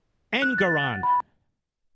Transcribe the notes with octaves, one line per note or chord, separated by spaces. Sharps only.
F#6
A6
F#5
B5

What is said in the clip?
Engoron.